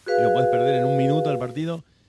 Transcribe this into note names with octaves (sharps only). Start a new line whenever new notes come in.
F#4 G#4 B4 F5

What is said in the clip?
y lo puedes perder en un minuto al partido.